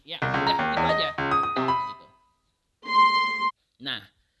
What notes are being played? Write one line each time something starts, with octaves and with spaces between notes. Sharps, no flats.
C2
C#2
A#5
D#2
E2
D#5
C#2
D#6
D#6
C3
B5
C6